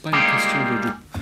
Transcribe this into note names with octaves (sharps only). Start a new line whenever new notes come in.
G3 G#3 A#3 D#4 F4 G4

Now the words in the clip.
pas une question de,